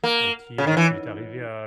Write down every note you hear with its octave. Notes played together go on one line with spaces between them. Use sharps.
A#3
C#3
D#3
E3